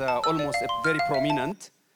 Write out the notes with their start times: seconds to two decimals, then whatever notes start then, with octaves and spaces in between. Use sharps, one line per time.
0.08 A5
0.24 E6
0.39 D5
0.54 F5
0.69 C6
0.84 F6
0.99 F5
1.14 E5
1.30 A5